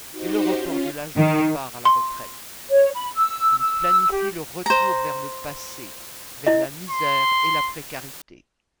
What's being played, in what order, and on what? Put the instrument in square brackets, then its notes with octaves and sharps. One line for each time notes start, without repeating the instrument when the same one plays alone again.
[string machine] D#4 F#4 G4 C5
C#4 F4
[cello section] D#3
[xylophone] C6
[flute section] C#5
B5
E6
E6
G4
[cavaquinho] C5 A#5
[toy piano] E4 D#5
[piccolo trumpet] C6